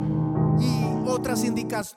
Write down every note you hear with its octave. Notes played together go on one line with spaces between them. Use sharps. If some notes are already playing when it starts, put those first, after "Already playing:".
Already playing: E1 D#2 D#3 G#3
E1 D#2 D#3 G#3
B2 F#3 A3 D#4 F#4
B2 F#3 A3 D#4 F#4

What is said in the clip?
y otras indicaciones.